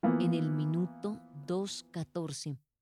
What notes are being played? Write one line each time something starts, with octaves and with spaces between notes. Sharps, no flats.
E3 F3 A#3 B3